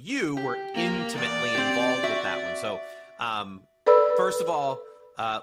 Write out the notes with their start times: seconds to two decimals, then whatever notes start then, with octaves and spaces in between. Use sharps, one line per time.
0.37 G4
0.74 A#3
1.18 E2 D5
1.55 C4 G4
2.03 F#4 E5
3.86 A4 B4 D5 B5 E6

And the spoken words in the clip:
you were intimately involved with that one. So, um, first of all, uh,